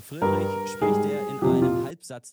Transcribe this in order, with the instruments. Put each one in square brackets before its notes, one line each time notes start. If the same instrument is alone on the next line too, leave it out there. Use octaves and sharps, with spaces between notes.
[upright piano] G2 G3 A#4
G#2 G3 G#4
F2 C3 F3 G4
F4